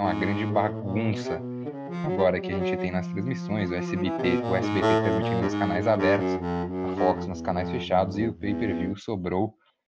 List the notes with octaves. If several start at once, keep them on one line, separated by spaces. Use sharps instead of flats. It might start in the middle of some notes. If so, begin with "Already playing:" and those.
Already playing: G#2
A2
A2
A#2
B2
C3
B2
D3
C#3
F3
F#3
G3
F#3
G3
F#3
G3
F#3
F#3
F3
E3
C3
B2
A#2
G#2
A2
A2
A#2
G2
G#2
G#2
G2
F#2
F2
F#2
G2
F2
E2
F2
F2
F2
E2
E2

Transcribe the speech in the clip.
Uma grande bagunça agora que a gente tem nas transmissões, o SBT, o SBT transmitindo nos canais abertos, a Fox nos canais fechados e o pay-per-view sobrou